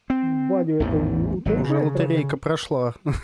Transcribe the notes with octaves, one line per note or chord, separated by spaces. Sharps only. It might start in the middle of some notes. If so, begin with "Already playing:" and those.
C4
A1 E2 G#2
G#1 B2 F#3
C#3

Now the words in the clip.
в баню это УТМБ. Уже лотерейка это, прошла.